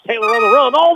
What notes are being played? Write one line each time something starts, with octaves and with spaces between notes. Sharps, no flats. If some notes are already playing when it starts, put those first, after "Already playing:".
D#6
D6
A#5
D#6